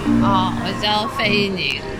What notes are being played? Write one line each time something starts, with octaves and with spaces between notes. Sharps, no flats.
A#2 A#3 D4
C3 G3 A#3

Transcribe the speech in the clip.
哦，我叫费一宁，